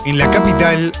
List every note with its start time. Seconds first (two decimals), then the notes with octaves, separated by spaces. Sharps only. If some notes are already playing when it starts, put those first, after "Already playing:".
0.22 G3 A#3 E4 F#4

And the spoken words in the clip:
en la capital,